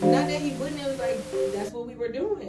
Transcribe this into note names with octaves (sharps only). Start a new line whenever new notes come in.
E3 D4 F#4 C5 F5
C5
G4 C5